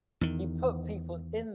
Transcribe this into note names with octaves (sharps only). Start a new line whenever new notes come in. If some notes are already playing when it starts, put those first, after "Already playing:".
E2 D#3